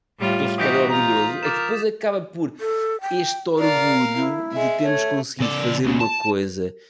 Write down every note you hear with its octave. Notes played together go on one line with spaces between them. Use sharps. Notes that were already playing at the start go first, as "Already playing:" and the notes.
A2 G3 F4
E3 D#4 F#4 G4 D#6 G6 B6
F4 A#5
A#4 D6 A6 E7
A4
G5
A#4 D5 F5
E4
G#3 E5
A3 C#5
C#3 D5
D2 C#3
A5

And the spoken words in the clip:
Estou super orgulhoso. É que depois acaba por este orgulho de termos conseguido fazer uma coisa,